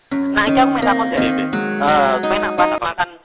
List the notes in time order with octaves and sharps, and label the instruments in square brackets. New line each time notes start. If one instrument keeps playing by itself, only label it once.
[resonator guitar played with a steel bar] F#2 [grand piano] C#4
[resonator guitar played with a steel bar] D#3 [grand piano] C#4
[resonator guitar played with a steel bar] A#3 [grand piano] C4
[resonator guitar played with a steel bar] D#3 [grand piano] C4
[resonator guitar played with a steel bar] F#3 [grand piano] G#3
[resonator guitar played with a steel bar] F#3
D#4
D#4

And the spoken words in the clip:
Nah, iki aku mau takon, Den. Eh, kowe nak pas makan